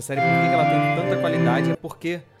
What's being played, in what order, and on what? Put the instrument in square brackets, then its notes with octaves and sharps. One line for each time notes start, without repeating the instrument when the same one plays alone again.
[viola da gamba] C3 E3 [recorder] F5
[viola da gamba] D3
[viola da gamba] C3 [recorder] D5
[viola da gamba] C3 E3